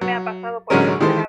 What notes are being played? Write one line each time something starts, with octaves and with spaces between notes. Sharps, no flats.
F#3
A1 D3 F#3 G#3 C#4 A#4
D#3 E3 G#3 G4 A4 C5